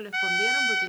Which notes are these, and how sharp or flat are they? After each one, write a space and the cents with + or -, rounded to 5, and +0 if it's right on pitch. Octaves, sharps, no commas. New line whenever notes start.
F#5 +45